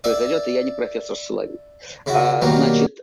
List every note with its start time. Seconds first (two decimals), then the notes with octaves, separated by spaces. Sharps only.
0.04 D5 E5
2.06 C#3 E4 F#4
2.41 B2 D#3 F#3 G3 A#3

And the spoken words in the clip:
произойдет, и я не профессор Соловей. А, значит,